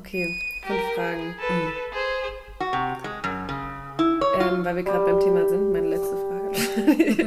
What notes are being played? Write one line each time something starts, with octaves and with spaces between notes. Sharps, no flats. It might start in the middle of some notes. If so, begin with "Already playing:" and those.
D#7
G4 A#4
G#4
A4 B4
G#4 C5
F#4
C3
G#3
F#2
C#3
E4
C#5
F4
G3 G4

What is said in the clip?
Okay, fünf Fragen. Mhm. Ähm, weil wir gerade beim Thema sind, meine letzte Frage.